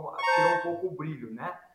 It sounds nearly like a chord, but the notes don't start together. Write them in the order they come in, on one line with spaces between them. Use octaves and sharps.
C#6 A#5 C5 A5